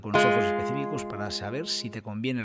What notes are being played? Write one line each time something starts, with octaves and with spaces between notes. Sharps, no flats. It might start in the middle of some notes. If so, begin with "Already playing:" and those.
G#3 F4